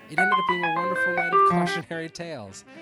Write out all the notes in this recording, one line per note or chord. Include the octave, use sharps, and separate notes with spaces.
F#5
C6
B5
G#5
C5
C5
F#5
G4
F3
G4